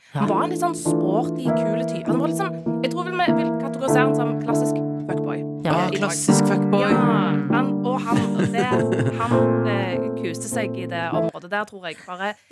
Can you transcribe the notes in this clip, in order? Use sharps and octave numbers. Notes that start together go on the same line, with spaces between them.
E3 A3 D4 F4
E3 A3 D4 F4
E3 A#3 E4
E3 A#3 E4
E3 A#3 E4
E3 A#3 E4
D3 A3 E4
D3 A3 E4
D3 A3 E4
D3 A3 E4
D3 G3 A#3
D3 G3 A#3
D3 G3 A#3
D3 G3 A#3
A#2 A3 C4
A#2 A3 C4
A#2 A3 C4
A#2 A3 C4
E3 A3 E4